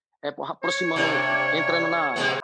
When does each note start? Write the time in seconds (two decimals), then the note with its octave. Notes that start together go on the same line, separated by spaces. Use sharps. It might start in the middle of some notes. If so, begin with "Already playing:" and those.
0.64 C#5
0.96 C3 A#3 D4
2.16 C3 G#3 B3